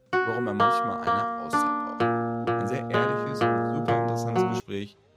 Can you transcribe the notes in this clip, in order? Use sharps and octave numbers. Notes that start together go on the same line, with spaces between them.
F#4
A#3
A#3
D4
A#2
A#2
G#3
A#2
A#2
F#3